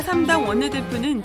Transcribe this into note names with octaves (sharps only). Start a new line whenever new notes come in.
C4
G#4
F3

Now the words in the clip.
3당 원내대표는